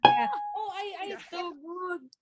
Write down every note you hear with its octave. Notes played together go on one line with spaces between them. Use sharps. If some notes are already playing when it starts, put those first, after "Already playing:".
G#5